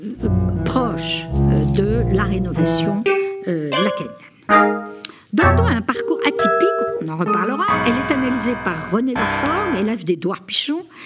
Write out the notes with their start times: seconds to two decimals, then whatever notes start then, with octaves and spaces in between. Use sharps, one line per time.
0.17 A#1 F#2
0.58 E3
1.29 C#2
1.82 A#1
2.56 E3
3.06 G4 C#7 D#7 E7
3.72 C5 D5 C6 F#6 G#6
4.49 G#3 D#4 G#4 A#4 D#5 F5
5.39 F2 B2 G4 C#5 E5 A5
5.94 G4 A#4
6.39 E5 E6 G#6
7.26 G#3 A4 D#6
7.68 B1 G#2 B5 C#6
9.16 C2 G2 A5 G#6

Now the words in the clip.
proches de la rénovation lacanienne. Dolto a un parcours atypique, on en reparlera. Elle est analysée par René Laforgue, élève d'Édouard Pichon,